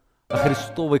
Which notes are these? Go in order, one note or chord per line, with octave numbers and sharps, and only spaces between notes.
D5
C#4
F5
C5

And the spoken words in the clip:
о Христовой